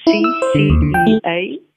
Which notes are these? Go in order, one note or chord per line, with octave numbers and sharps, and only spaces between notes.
E4
E6
C5
D3
D#2
D3
G5
A3